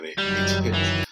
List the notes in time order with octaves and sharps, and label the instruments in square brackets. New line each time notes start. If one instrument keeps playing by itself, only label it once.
[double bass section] F#1 F#2 D#3 F#3 [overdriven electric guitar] G3
[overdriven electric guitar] E3